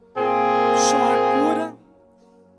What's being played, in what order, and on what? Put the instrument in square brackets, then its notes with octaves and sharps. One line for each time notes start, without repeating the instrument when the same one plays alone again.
[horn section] A#2 A#3 C4 G#4